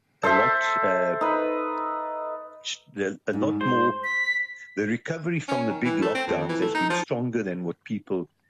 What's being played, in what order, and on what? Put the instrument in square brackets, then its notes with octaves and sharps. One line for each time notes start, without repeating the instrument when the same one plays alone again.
[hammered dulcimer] A4 C5 E5
D#4 B4
[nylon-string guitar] G#2
[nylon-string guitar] G#3 [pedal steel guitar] C5
[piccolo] B6
[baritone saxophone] C#4
D#3
E3
A3
C4
F2
E3
A3
D#4
F3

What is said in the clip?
a lot, uh, a lot more. The recovery from the big lockdowns has been stronger than what people